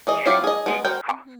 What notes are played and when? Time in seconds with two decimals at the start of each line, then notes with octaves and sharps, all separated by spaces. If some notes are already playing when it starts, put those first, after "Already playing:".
0.07 E3 G#4 D#5
0.26 F#3 C4 E4 F4 G4
0.44 G#4 D#5
0.66 G#3 B3
0.85 F#4 A#4 C5 G5